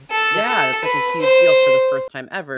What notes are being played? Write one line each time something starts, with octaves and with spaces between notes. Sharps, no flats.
A4
A4
B4
C5